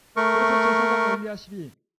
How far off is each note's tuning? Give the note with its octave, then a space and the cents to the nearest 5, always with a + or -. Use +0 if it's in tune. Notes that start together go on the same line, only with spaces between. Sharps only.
A3 +0 A#4 +0 C#6 +0